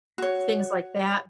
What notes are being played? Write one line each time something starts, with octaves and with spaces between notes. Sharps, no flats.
F#4 C#5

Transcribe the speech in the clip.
things like that.